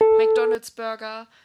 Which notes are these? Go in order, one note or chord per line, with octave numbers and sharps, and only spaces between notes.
A4